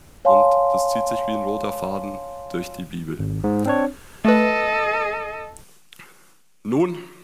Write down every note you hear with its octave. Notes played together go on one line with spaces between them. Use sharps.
C#5 F5 G#5 A5 C6
G#1
G#2
C4 D4 C#5
A3 A4 B4 D#5